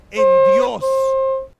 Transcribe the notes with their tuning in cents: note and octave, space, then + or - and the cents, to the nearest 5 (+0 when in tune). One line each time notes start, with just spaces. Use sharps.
C5 +35
C5 +30